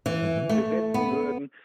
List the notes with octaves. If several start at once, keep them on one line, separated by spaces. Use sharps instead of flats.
E3
A3
B3